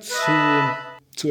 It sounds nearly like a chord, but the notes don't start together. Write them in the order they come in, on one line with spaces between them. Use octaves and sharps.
B4 D#5 E5 A5 B5